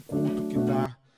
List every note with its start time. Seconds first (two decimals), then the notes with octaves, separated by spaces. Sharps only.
0.12 F#3 A3 D4
0.55 B2 A3 D4 F#4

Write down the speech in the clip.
culto que está